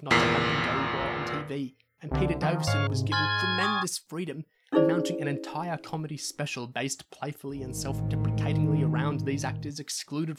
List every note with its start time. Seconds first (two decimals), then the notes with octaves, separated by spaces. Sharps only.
0.11 G#1 E2 A#2 A#4 B6 C7
2.11 C2 D3
2.42 D#3 F3
2.67 G#2 C#5 F5
2.92 C3
3.12 G#5 C6 F6 G#6 A6
3.61 G5 C#6 D#6
4.72 C#4 D#4 E4 G#4 C5 D5
7.49 A1 G#2 D#3